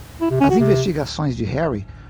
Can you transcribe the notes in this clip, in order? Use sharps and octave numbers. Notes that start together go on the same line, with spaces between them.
E4
C3
C#4
F#4
C3